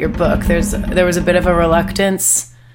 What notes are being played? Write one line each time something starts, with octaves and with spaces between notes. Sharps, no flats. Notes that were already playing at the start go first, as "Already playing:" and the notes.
G3
F3
G#3
G#3
G3
G#3
G3
G#3
G#3
G3
F3
G3
G3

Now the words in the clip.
your book. There's there was a bit of a reluctance